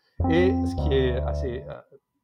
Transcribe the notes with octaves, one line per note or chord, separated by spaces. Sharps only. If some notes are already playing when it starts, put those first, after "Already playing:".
F2 C4
D2